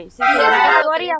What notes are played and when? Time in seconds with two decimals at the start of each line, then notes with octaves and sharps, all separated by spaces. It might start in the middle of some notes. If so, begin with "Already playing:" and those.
0.21 E5 F5 G5 D#6 F6
0.38 A4 C5 F#5 G6
0.51 G#3 F#5 A5 B5
0.67 G#4 C5 F5 A#5